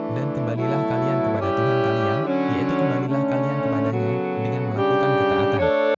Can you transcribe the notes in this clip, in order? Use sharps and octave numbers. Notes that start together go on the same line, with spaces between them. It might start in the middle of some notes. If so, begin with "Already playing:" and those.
Already playing: E3 A3 D4
B2 F#3 A3 E4 A4
G3 C#4 E4 G4
D3 F#3 C#4
D3 A3 C#4
C#3 F#3 B3 F#4 A4
C#3 G3 D4 G4
A3 D4 A4 C#5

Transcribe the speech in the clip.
dan kembalilah kalian kepada Tuhan kalian, yaitu kembalilah kalian kepadanya dengan melakukan ketaatan,